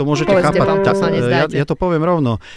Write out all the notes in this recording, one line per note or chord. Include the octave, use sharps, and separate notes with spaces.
F4
C4
F3
G3
G3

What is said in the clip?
To môžete Povedzte, chápať pán tak, poslanec, ja, to poviem rovno.